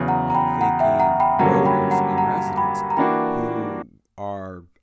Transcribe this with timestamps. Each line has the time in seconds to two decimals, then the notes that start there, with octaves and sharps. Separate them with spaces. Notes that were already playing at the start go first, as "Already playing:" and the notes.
Already playing: E2 C#3 F#3
0.08 F#5 A#5
0.30 A#5
0.35 G5 B5
0.61 F#5 A#5
0.80 E5 G5
1.00 F#5 A#5
1.20 G5 B5
1.39 G2 D3 F#3 A#3 C#4 F#5 A#5
1.66 G5 B5
1.91 F#5 A#5
2.18 F#5 A#5
2.57 G5 B5
2.90 A#5
2.97 E3 A#3 D4 F#4 G5 B5